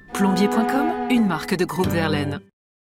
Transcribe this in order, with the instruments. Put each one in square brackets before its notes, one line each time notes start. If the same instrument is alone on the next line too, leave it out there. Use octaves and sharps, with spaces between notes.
[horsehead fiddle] B3 G#4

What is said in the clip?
Plombier.com, une marque de groupe Verlaine.